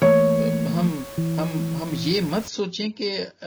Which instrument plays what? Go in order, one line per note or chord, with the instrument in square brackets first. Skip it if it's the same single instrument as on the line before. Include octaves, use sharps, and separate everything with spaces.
[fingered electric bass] E3 A3 A#3 [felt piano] C#5
[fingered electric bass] E3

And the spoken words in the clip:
हम हम हम ये मत सोचें कि